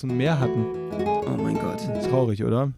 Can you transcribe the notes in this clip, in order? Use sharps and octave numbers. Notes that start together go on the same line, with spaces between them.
E3 F#4
E3 E4
A3 F#4
E3
E3
G#3 E4
F#4
D3 G#4
D3 C#5
A3 A4
B2 A4
B2
G#3
E4
E3 F#4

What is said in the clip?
dem Meer hatten. Oh mein Gott. Traurig, oder?